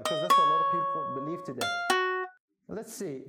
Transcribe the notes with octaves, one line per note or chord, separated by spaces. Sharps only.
D#5
C#5
F5
F#4